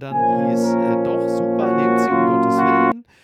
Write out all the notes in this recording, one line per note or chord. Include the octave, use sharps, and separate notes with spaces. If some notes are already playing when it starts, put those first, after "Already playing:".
A#2 F3 A#3 C#4 G#5
A#4
F#4
A#2 F#3 C#4 F4
F#4